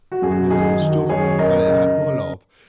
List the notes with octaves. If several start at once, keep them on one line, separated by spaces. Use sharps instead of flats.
F#4
F#2 G#4
F#4
D#3 D#4 G#4
D#3
F#4
F#2 G#4 C#5
F#2 A#4 D#5
C#3
C#3